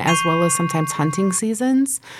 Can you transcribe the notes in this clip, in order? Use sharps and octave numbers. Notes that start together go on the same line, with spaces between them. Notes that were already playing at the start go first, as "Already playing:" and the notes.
C#6 G6 C7 D#7 F7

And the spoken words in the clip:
as well as sometimes hunting seasons.